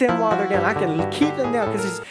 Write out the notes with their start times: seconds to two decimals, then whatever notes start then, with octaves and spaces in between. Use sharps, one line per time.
0.09 F3 E4
0.31 F3 F#4
0.53 G2 G4
0.76 D3 F#4
0.99 G2 F#4
1.22 D3 G4
1.44 A2 G#4
1.62 A2 A4
1.78 A#4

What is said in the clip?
them while they're down. I can keep them down because his,